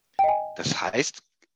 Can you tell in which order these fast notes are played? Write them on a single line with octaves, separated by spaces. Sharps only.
G5 D#5 G#5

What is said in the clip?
Das heißt,